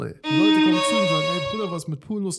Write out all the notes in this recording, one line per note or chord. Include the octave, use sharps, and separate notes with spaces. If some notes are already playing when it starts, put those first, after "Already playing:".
D#4
C#5